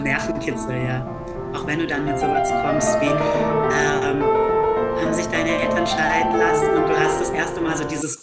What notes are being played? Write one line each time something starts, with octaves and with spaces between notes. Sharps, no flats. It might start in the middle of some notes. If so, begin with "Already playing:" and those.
Already playing: A3
A2
A3
A#2
F3
C3
F3
C3
F5
G3 G5
F5
A#2 F5
D#5
A3
D#5
D#3 D5
A#4
A3 A#4
A4
A#2 G4
G3
C4 A4
A#4
F3 A4
A#4
A#2 C5
A3 D#5
A#2 D5
C5
A3 D#5
F5
A2 G5
A5
A3 G5
A4
D#3 A4
G4
G3 F4
G4
C4 A#4
F3
D3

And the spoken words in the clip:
Nervenkitzel, ja. Auch wenn du dann mit sowas kommst wie, ähm, haben sich deine Eltern scheiden lassen und du hast das erste Mal so dieses